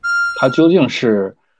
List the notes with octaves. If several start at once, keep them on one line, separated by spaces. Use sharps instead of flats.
F6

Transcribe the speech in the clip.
它究竟是